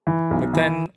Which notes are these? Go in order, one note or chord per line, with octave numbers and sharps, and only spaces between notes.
E3
B1
E3